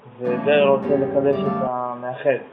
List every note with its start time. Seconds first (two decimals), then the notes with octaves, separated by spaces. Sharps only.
0.24 B2 E3 F3 A3 C#4 D4
0.55 G3 D#4
0.82 E2 G#2 B3 C#4 G4
1.33 F#2 D3 G3 E5 D6
1.45 A3 B3 F5 E6